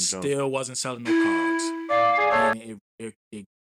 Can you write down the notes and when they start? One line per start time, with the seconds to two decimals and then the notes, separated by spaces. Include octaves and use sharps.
1.06 E4
1.90 D5 F5
2.18 G#4
2.31 A3 C#5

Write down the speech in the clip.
Still wasn't selling no cards. And it, it it